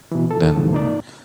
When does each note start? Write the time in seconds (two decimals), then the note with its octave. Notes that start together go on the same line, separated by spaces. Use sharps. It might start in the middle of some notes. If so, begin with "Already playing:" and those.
0.12 B2 E3
0.31 A4
0.56 G#2 C3 E3 F3
0.73 A#3 D#4 D5